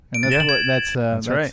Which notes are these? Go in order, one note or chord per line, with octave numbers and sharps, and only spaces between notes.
D7
A6
E7
F#7
G#6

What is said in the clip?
And that's Yeah. what that's uh, that's, right.